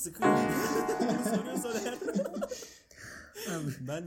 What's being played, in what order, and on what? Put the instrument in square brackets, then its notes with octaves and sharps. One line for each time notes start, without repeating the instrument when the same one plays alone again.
[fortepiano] D3 G#3 A#3 F#4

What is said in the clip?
sıkıyorum. Bunu soruyorsan eğer. ben